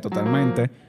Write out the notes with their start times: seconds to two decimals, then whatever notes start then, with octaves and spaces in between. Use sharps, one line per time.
0.12 F#3
0.26 A#3
0.42 F3